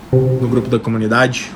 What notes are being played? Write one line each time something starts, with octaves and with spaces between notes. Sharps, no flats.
C3